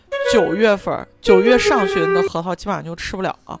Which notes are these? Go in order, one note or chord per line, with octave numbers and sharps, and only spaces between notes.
C#5
B4
A#4
G#4
G#4
G4
G4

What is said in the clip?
九月份儿，九月上旬的核桃基本上就吃不了了。